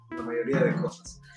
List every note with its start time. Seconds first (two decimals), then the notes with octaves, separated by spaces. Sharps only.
0.12 E4
0.53 D#3 F3 F#3 A3 C#4 D4